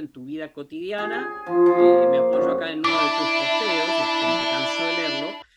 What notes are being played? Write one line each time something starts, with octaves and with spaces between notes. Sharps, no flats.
G#4
G#5
F3
F3
A#3
F#2
D4 E4 A5 D6